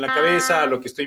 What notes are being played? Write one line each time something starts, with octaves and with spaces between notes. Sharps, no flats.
C4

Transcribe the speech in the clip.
la cabeza, lo que estoy